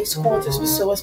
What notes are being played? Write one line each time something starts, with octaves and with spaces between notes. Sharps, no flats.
D#3
G4
C#3
D#4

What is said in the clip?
isso com outras pessoas